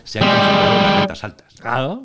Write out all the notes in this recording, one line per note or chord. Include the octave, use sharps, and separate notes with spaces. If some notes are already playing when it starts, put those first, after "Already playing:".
G3 G#3